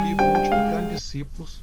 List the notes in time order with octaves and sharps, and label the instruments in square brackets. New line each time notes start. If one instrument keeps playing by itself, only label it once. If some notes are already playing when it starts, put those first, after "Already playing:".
Already playing: [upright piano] G3 [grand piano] G#5
[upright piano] D4 G4 C5 [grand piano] G5
[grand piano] G5
[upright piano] G#3 [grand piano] F5